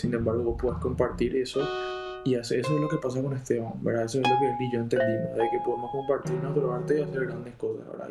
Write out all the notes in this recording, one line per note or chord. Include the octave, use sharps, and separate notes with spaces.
D#3 G3 C4
F#2 E3 A#3
F#1 C#2
D#2 A2 D#3 F3
D#1 A1 F3
F#4 D#5
C5
G#5
C5 E5
G#5
D#3 F#3